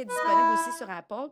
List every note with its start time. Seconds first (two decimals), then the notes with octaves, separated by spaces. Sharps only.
0.09 B4
0.16 D#5
0.24 E4